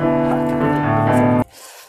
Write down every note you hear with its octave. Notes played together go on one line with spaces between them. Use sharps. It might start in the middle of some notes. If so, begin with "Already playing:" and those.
Already playing: B2 D3 E3
D3
A2
B2